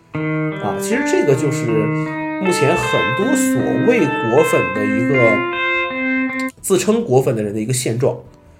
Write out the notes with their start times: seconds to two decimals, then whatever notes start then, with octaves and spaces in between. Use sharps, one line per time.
0.15 D#3
0.52 G3
0.92 D4
1.30 D#3
1.69 D#3
2.06 D#4
2.45 A4
2.83 C5
3.22 C4
3.60 D#4
3.99 A4
4.38 C5
4.76 C4
5.14 F4
5.53 C5
5.90 C4
6.29 C4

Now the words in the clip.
啊，其实这个就是目前很多所谓果粉的一个自称果粉的人的一个现状，